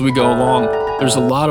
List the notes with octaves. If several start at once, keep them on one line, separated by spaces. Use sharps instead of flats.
B5
A2 G#5 A#5
F#5 G#5
G3
A#5
B5
G#5 A#5
A2 G#5 A#5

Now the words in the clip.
we go along there's a lot